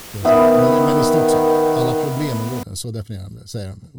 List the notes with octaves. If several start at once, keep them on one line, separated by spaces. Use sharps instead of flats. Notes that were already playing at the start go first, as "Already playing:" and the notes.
D#3 B3 B4 E5